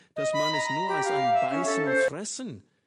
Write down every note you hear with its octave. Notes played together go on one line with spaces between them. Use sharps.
D#5
B5
A#5
G4
F5
E5
C#4
A4
C5